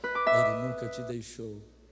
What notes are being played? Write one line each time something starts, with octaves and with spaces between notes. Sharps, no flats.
B4
D6
E5
D#6